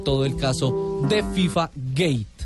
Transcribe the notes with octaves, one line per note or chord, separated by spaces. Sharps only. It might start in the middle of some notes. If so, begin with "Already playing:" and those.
Already playing: G3
E3
G3
G2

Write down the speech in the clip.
todo el caso de FIFA Gate.